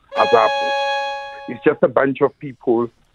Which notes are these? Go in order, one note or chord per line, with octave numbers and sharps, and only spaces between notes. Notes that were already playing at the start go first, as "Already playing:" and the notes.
C#5 G#5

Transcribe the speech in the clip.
Azapo. It's just a bunch of people